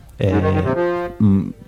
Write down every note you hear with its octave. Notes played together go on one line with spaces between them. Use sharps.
G#2
D#3
D#3
C3
F3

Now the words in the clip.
e, mm,